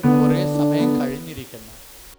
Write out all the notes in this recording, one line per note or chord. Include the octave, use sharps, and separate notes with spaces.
D3 B3
D4
D4
B3